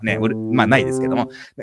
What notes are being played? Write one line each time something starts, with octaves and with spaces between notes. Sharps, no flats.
A2
C3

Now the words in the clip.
ね、売る、まあないですけども、